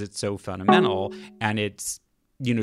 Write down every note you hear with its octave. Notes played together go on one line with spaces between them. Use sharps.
G#3 F#4